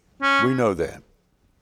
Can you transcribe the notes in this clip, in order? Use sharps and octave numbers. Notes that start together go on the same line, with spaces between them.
C#4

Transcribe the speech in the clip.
We know that.